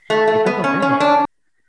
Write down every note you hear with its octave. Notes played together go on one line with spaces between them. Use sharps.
A3
A3
B3
C#4
C#4
D4